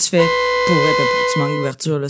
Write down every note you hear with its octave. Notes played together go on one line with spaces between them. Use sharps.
B4 C6